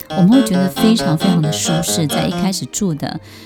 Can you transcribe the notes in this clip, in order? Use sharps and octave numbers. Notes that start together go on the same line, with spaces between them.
D#3
F#3 A3
C#3
F3 A3 C4
C#3
F3 A3 C4
G#2
D#3 F#3 A#3
G#2
D#3 F#3 A#3
F3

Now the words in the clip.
我们会觉得非常非常的舒适，在一开始住的